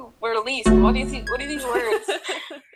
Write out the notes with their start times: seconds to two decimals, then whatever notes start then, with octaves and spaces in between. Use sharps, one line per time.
0.66 G1 A3 F#4
1.27 G#6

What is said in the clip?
released? What is he, what are these words?